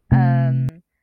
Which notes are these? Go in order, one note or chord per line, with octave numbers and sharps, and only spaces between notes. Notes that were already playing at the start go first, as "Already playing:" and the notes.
C3 A3 C4